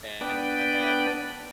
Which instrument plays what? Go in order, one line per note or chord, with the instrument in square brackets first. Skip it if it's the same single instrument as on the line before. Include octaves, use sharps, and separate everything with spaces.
[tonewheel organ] B3 D4 B4 D5 G5